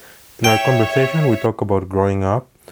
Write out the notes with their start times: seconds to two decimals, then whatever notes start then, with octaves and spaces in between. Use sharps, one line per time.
0.44 C#5 E5 G5